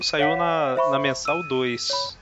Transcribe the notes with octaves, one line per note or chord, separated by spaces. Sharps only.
D#7
C#5 F5 F#5 B6
C5 E5 B5 C#6
E6 D#7
C#5 B5